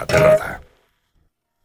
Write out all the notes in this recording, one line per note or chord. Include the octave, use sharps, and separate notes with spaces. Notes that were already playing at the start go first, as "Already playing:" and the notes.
D#3 G3 G#3